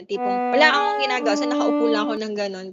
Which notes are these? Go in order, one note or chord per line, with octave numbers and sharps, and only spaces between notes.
B3
G#4
D4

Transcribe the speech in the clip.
Ng tipong, wala akong ginagawa. Kasi nakaupo lang ako ng gano'n.